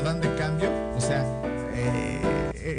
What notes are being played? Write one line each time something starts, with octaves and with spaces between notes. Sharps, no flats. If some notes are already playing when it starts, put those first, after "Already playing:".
Already playing: G3 E4 B4
G3 E4 B4
A3 E4 G4 D5
A3 E4 G4 D5
B2 B3 D4
B2 B3 D4
D3 G3 E4 B4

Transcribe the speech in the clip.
dan de cambio. O sea, eh,